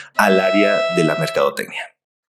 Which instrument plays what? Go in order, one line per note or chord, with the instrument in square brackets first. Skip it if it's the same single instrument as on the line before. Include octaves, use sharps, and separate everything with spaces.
[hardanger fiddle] E5